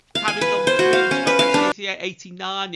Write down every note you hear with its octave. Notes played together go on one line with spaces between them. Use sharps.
F5
G#5
B4
C5
F#4
F5
C#4
B4
F5
D4